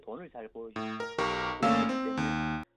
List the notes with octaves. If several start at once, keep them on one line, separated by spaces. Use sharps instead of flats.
A2
A#4
B1 G4 A#4 C#6
G#1 A3 A#3 C#4 F5 E6
C4
D#2